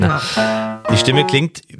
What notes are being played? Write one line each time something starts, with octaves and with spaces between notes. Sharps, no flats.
D#6 F6
A2 A3 E5 F#6
A#2 D#5
F#3 G#5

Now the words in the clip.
Ne? Ja. Die Stimme klingt